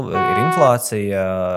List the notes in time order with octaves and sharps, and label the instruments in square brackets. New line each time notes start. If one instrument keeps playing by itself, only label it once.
[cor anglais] F#4